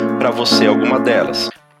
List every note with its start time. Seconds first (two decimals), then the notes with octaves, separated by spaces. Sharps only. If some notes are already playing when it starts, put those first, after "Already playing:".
Already playing: A#2 A3 C#4 F4 C#5
0.51 A#2 A3 C#4 F4